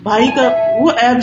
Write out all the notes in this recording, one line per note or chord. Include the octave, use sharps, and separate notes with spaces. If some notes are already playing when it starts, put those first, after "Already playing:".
A5
G#5
C#5
E5